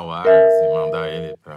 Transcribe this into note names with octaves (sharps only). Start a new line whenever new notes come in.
A#4 E5